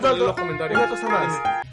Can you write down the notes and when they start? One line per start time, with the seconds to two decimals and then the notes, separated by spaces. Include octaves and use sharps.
0.37 F4
0.75 G#5 F6
1.06 G#4 A#4
1.45 G5